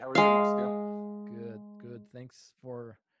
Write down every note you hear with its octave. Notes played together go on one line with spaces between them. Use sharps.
G#3 F5